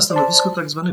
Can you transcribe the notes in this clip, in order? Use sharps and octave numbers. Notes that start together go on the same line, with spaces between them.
C5 D5 A5